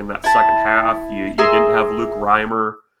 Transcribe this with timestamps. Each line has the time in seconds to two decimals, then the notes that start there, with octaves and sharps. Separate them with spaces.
0.24 E4 A5
1.38 G#4 A#4 E5 C6